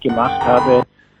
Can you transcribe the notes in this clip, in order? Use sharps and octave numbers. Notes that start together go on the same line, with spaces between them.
F#1 F#5
G5
E2 D3 A#5
B5